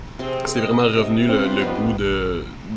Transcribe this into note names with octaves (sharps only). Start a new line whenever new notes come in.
C3 C4 G#4 C6
D#5
C3 G3 E5
C4 C#4 F4 B4 C5
G3 B3 D#4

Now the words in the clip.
c'est vraiment revenu le, goût de